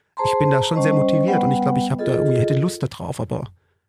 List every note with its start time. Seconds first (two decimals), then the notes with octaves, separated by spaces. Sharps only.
0.17 G#4 C5 A5 A#5 C6
0.75 G3 C#4 C5 D#5
1.28 G3 B3 B4 F#5
1.99 F4 G#4 A4 D#5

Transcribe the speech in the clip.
ich bin da schon sehr motiviert und ich glaube, ich habe da irgendwie hätte Lust darauf, aber